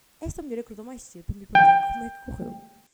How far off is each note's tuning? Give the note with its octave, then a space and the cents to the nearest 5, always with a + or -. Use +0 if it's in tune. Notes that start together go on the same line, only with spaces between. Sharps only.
G5 +15